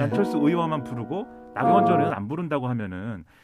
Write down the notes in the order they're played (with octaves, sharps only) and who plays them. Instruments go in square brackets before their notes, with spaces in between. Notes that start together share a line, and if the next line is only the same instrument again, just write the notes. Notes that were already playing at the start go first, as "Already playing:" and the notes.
[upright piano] A#3 D#4 F#4 B4
[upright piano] A2 F3 G#3 [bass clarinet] A#3
[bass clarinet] A#3